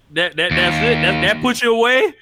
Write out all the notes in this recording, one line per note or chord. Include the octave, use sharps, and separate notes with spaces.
D#2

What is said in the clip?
That that that's it. That that put you away?